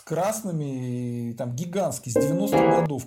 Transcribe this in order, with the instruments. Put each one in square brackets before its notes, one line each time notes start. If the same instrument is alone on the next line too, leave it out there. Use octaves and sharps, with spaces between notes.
[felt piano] C#4 C5
[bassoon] C2 [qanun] E3 A#3 G#4 [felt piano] D5